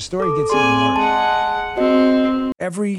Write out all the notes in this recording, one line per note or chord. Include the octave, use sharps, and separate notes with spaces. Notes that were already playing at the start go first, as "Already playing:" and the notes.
A4 D6
C4 G#4 D5 G#5 C6
G#3 F#5 A5
C4 F#4 D#5